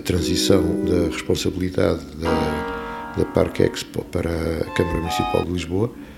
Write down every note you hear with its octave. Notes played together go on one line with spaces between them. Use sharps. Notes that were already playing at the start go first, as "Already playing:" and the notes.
G3 D#4 F#4 B4
F#2 A#3 A#4 D#5 G5 B5
C5 A5
D#5 F#5 G#5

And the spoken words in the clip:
transição da responsabilidade da, da Parque Expo para a Câmara Municipal de Lisboa,